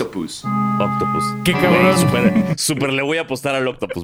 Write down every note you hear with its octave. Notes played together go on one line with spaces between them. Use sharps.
C3 G#3 G#4
G#2 C#3 F#3 D4 D5 B5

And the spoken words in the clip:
Octopus. Octopus. Qué cabrón. Güey, Súper súper le voy a apostar al Octopus.